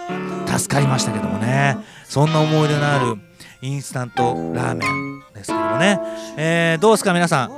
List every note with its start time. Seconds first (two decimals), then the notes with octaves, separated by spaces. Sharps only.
0.09 D3 F#3
0.78 G#3 A3 B3 D4 E4
2.26 B2 D#5
2.39 D#3
2.70 G#1
2.91 G4 B5 C6
4.17 E2 G5
4.82 C#3 C6 D#6 C#7
5.49 A3 E4 F4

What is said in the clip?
助かりましたけどもね。そんな思い出のあるインスタントラーメンですけどもね、えー、どうですか皆さん？